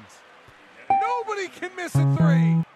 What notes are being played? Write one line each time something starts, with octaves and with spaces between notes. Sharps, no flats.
G5
C#3
E3